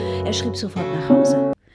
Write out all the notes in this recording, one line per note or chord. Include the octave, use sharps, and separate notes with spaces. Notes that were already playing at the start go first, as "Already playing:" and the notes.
Already playing: F#2 C#3 A3 F#4 B4
C#3 A3 F#4 A4
C#4